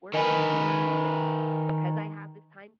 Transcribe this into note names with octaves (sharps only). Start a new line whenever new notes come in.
D#3 A#4 B4 D#5 G#5